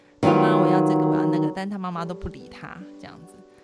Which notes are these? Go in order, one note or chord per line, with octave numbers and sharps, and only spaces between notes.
D#3 F#3 G3 B3 F4